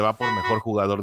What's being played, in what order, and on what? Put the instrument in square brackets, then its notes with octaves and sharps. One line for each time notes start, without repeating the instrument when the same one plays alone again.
[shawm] F#4 [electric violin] B5
[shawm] F#4